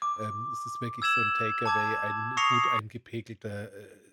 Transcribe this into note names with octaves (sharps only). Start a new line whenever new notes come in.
D6
E6 G#6 E7 F#7
A5 D6 G#6
C#6 D#6 A#6 C7 C#7 F7